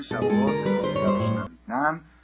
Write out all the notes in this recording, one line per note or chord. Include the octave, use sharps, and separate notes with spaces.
B2 A4
G#4
G#3 A4
D3 A#4
G3 B4
D3 C5
C#5
G3
C5
A2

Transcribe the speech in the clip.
Shavuot se considera Roshana Vitnam,